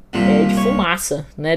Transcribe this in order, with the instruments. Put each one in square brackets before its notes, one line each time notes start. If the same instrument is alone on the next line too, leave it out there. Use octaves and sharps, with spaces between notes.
[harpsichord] C2 A#2 F3
C#5